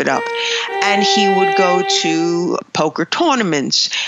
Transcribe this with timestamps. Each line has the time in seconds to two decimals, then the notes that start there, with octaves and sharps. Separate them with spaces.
0.11 A#4
0.67 G4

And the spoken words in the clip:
it up. And he would go to poker tournaments.